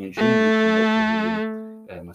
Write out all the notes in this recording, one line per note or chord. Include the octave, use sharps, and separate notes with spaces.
A3 A4